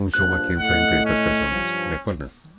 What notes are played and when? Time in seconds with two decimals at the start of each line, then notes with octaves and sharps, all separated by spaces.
0.14 A#1 G2 F3 F#6
0.59 A2 A3 D#5 F#5
1.06 C#4
1.50 G2 F3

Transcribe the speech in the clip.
un show aquí enfrente de estas personas, ¿de acuerdo?